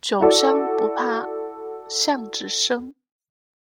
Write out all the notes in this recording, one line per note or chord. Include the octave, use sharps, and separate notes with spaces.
E4 F#4 A4 D5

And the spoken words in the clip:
酒香不怕。巷子深，